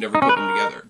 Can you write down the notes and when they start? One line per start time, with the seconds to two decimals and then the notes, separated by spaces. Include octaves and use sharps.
0.15 D#4
0.22 C#4
0.29 B4
0.37 A#4